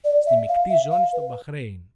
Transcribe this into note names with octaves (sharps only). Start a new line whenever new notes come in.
D5
E5
F5
E5
F5
B4